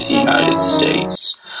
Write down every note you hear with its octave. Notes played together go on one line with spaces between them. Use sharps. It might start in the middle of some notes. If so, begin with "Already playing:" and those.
Already playing: A1
C#3 C#4
E3
E4
F#2
D#3 D#4
F#3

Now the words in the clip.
the United States.